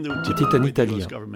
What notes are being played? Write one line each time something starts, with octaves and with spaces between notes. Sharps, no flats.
F6
E3
E6
G#3
D#6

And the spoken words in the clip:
était un Italien.